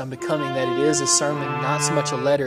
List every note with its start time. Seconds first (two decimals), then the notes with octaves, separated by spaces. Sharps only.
0.20 F4
1.33 D3